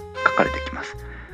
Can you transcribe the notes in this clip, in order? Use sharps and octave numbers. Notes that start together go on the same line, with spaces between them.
C5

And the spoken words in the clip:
書かれてきます、